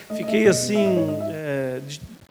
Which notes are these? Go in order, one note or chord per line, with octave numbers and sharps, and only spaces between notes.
A3 D#5
D#5
A3 E5
B2 D#5
B3
G#2 E5
D#5
G#2 C#5
D#5
E5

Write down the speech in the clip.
fiquei assim, é,